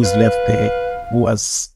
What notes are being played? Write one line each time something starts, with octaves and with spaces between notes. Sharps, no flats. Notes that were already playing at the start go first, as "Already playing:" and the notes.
B4 F5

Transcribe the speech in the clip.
is left there who was